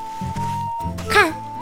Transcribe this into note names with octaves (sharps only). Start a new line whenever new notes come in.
F2 C3 F#3
G#2 D3 G3 A#5
F2 F3
A4